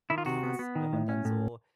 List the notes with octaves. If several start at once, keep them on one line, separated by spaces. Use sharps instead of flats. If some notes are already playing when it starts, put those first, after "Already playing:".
D#3 E4
F4
C3 F#4
B3
B3
D#3
A2
C#4
A2